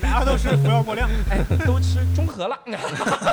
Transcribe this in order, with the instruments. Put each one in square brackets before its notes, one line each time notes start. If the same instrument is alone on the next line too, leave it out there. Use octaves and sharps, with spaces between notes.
[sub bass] A1
C#3
G1
F#1
F2
F2